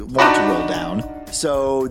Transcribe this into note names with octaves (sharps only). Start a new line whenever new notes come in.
D4 D#4 F#4 B5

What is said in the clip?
want to roll down. So